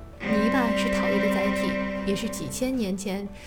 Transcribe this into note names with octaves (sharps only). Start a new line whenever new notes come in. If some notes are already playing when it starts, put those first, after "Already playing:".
G3 C4